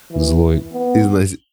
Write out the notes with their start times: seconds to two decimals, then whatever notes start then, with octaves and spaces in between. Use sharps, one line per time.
0.10 E3
0.72 B3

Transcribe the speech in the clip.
злой. Изнаси-